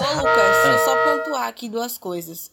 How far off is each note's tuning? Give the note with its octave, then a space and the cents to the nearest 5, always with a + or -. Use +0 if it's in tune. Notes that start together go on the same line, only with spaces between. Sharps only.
A#4 +0 D#5 +45